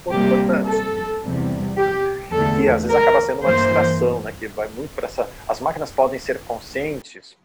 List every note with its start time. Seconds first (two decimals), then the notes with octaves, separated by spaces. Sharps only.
0.10 C3 G3 A#3 G4
0.67 A4
1.23 E2 C3 G3
1.77 G4
2.33 E2 D3 A3 A4
2.89 A#4
3.45 G2 E3 A#3 C5